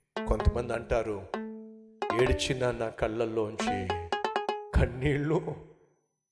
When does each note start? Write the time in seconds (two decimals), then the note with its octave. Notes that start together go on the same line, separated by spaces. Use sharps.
0.16 A3
0.40 G#3
1.34 A3
2.02 G#4
2.10 F4
2.19 E4
2.26 D4
3.60 A3
3.67 B3
3.90 G#4
4.12 G#4
4.24 A4
4.36 G#4
4.49 G#4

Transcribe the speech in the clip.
కొంతమంది అంటారు ఏడ్చిన నా కళ్ళల్లోంచి కన్నీళ్ళు